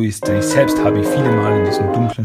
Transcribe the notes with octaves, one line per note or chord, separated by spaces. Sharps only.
D#3 C5
B4
D#3
G#4
F3 C5
G#4
B4
D#4 G#4
G4
D#4 F4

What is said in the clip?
ist, denn ich selbst habe mich viele Mal in diesem dunklen